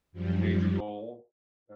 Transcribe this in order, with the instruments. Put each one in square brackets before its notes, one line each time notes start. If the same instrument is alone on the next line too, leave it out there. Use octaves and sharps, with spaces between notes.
[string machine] F#2 F3 G3